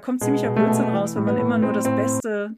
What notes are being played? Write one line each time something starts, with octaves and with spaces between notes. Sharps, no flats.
B2 G#3
B2
A3
B2
E3
A2
B3
A2
A2 C4
A2 C4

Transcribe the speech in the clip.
kommt ziemlicher Blödsinn raus, wenn man immer nur das Beste,